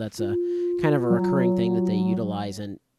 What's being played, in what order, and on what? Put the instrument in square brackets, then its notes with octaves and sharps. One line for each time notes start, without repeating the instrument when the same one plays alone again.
[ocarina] F4
[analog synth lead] F#3